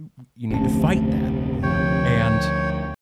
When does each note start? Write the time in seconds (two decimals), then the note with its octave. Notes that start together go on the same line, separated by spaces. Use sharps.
0.51 F1 D2 C3 A3 C#4
1.63 D2 F3 C#5 G5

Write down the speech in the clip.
you need to fight that. Yeah. And